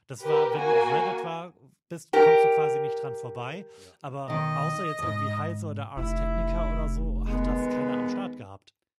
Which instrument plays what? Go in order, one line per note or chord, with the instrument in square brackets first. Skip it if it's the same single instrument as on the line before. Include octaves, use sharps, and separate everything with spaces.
[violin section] G4 A#4 B4
A#3 F#4 G#5
[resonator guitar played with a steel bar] G4 A#4
[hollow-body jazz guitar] B1 D#3 [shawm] D#5
[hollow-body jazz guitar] D#2 G#2
[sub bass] F1 [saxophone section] E4
[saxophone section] D#2 G#3 B3